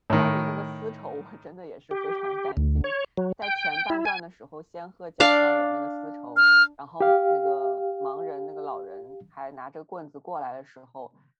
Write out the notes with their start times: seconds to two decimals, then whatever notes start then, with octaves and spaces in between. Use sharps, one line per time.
0.10 A2 D#3
1.91 G4
2.57 D2
2.84 C#5
3.17 F#3
3.42 G5
3.90 E4
4.05 G#5
5.20 D4 D5 F5
6.37 F6
7.01 G4 F5